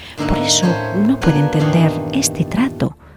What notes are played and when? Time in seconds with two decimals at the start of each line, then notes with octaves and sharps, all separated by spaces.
0.18 G#2 D3 A#3 D#4 E5 F#5
0.62 A2 A3 C#4 C5 C#5 G#5
1.21 B3 D4 F4 A#4 F#5 G#5
1.59 E2 G2 A#2 D#3 F5 F#5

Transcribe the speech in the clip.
Por eso no puede entender este trato